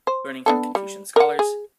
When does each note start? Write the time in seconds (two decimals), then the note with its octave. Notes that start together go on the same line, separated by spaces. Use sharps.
0.07 C5
0.46 B3 D4 A4
0.75 G3
1.16 A#4 F#5
1.39 G#4